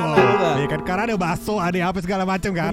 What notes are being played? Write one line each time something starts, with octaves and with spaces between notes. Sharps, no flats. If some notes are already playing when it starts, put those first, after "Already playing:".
A#3 G4 G#4 B4